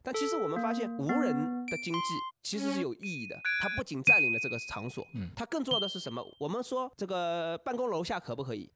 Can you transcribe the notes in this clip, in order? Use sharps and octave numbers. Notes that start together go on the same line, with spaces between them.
A4
A#3
B3
D7
C6
C#4
D#7
F#6 G#6 D7
D#7
G7